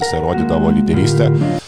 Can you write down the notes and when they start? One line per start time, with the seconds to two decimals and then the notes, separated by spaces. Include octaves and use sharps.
0.01 A#4 F#5
0.34 G#3 A#3 F#4
0.93 A2 D3 F4 G4 A#4
1.41 F#3 D4 F4 C#5 D#5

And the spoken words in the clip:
jis rodydavo lyderystę.